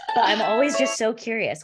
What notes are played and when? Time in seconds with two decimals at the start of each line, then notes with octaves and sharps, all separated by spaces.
0.09 A5
0.42 E4
0.74 C#5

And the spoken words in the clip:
But I'm always just so curious.